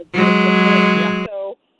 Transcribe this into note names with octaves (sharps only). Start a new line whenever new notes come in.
F#3 G#3